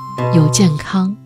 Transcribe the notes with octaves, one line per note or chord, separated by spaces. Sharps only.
B2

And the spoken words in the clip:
有健康。